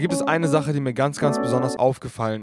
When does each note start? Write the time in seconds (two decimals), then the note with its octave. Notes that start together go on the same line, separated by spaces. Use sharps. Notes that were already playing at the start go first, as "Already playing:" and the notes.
Already playing: G#3 D4
0.09 C#4
0.42 C#4
1.21 A3 B3 F#4 A4 D5
1.37 C#4
1.53 C#4